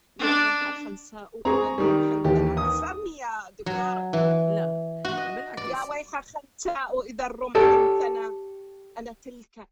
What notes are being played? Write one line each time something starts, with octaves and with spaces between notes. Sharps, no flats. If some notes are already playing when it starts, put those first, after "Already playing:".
D4
C4 G#4 A#5 C#6
D#3 G3
D#2 E3 G4
D#6
F#3
E3
F#4
D#5
D5
G4 A4 C#5 D5